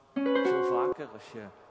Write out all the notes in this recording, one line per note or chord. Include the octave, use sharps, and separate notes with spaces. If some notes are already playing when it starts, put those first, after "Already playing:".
C#4
B4
C5
F#4